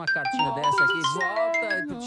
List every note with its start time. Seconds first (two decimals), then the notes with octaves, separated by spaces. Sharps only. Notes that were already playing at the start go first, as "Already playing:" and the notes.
0.07 G6
0.25 G5
0.39 A#5
0.64 B5
0.78 F6
0.90 F#7
1.04 C6
1.21 A#6
1.36 E5
1.54 C7
1.70 G#6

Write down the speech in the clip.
uma cartinha Volta dessa aqui. Volta pro Thiago.